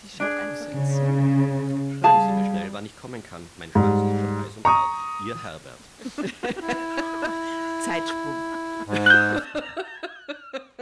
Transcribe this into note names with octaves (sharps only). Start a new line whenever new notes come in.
D4 G#4
C#3
G3 G#4 F5 A5
G#2 G3
A#5 C#6 D#6
E4
G#2
F#6 G6